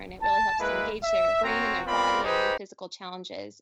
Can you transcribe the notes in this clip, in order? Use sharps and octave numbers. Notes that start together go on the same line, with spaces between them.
A5
G#3 A#3 E4 B4
E5
C4 F#4 A#4 C5 C#5 A#5
B3 C4 F4 A#4 D5 B5
D#4 G4 G#4 B4 C5